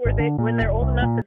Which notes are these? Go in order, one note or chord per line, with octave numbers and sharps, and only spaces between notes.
G#1
D3
A#2
F1
C2
A#2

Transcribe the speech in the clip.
where they when they're old enough that